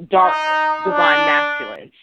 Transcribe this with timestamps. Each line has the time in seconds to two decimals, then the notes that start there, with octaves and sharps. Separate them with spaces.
0.14 D#4
0.85 D4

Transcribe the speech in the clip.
dark divine masculine.